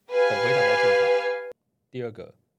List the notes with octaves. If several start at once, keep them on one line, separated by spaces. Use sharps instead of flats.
G4 B4 F5 G#5